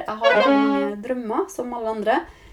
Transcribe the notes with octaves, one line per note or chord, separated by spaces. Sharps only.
C#5
B4
G#3
C5
C#4